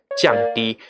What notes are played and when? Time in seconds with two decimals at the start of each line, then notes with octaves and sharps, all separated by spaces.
0.11 C#5
0.28 A#3 D5